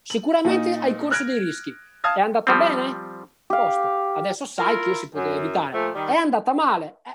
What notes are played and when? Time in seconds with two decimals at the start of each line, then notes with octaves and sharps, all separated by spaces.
0.10 F#7
0.45 A#2 D#4
1.11 F6 F#6 G#6 A#6 D7
2.04 F5 A5 D#6 F6 G#6
2.47 F3 G3 C4
3.50 G4 F5
4.58 E4 F4 A#4
5.15 F#2
5.74 A#2 F3 A3
5.95 D#3 G3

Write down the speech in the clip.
Sicuramente hai corso dei rischi. È andata bene? Posto. Adesso sai che si poteva evitare. È andata male?